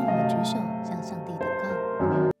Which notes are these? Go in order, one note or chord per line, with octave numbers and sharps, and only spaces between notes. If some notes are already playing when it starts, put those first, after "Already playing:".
Already playing: C3 F#3 A3 C#4 F5 A5
D#5
C5
A#4
F#2 D#3 F#3 C4